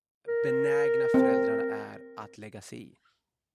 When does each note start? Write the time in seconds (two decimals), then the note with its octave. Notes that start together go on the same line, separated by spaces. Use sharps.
0.28 A#4
1.14 C4